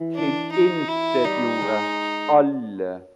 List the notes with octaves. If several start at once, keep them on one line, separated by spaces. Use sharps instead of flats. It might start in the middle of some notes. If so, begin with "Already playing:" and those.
Already playing: E3
D4
D#4
E4
G3 D#4
G#3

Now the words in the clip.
tilintetgjorde alle